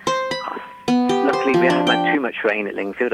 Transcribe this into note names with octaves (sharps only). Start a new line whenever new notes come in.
C5
B5
B3
G4
C5
F3
D4
G5